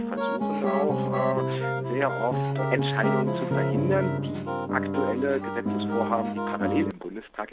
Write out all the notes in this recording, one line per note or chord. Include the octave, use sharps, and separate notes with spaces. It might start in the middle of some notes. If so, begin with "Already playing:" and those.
Already playing: G#3 A#3
A#4 C#5
G#3 C#4
G3 G4 C#5 E5
C3 C#4
G4 C#5 E5
C3 E4
A#4 F5
E4
A#4 F5
C#3 C#4
G4 A#4 E5
C#3 C#4
G#3 G4 A#4 E5
F3 E4
C#3 A#4 E5
G2 E4
A#4 E5
G#3
C4 F4 A#4
G2 G#3
C4 F4 A#4
E4
G4 A#4
G#2 E4
G4 A#4
A#3
F4 A#4
G2 A#3